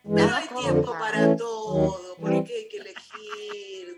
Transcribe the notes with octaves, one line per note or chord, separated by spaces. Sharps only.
G2 E3 G#3
F2 D3 F3
E3 A3 C#4
D#2 D#3 F#3
E3 G3 C4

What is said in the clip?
Pero hay tiempo para todo. ¿Por qué hay que elegir?